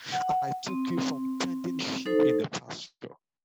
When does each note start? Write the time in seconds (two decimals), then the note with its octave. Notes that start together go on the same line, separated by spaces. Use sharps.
0.12 F#5
0.68 C4
2.06 D#4 A4 C5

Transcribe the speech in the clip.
I took you from tending sheep in the pasture